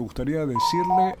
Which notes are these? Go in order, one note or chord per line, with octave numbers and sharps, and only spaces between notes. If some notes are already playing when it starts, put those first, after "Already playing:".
B5
A#5
A#5
F#5